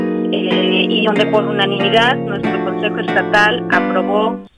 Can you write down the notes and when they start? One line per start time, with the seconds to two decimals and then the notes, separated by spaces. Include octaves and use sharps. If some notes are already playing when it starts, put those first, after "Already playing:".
Already playing: F#3 A#3 D#4 G#4 B4
0.51 F#3 A#3 D#4 G#4 B4
1.16 C#3 F3 A#3 C#4
1.80 C#3 F3 A#3 C#4
2.43 A2 F3 A3 D4 F#4
3.08 A2 F3 A3 D4 F#4
3.72 G3 B3 D4 F4